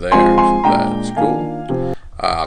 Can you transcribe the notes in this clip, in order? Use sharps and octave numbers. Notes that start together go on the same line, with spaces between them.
F3 G#3 C4 F4 G#5 C6
G#5 C6
A#2 G#3 D4 G5 A#5
D#3 A#3 D4 F4 F5 G#5
C3 F3 C4 F4